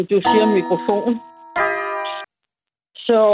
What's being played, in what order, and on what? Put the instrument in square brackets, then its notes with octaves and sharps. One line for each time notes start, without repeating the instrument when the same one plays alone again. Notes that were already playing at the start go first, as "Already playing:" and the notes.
[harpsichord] B3 [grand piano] E4 A#5
[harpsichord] F4 [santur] G4 D#5 B5